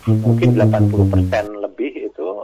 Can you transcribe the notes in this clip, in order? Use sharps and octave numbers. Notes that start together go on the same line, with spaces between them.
A2
A#2
B2
A2
G#2
G2
F#2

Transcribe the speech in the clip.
mungkin 80% lebih itu